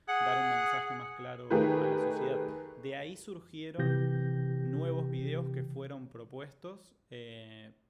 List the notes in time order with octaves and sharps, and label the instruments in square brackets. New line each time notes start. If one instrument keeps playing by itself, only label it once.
[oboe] G#4 [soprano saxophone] F#5
[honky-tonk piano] D#3 A3 G4 G#4 A#4 B4
[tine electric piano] C3 E3 G4 G6 A#6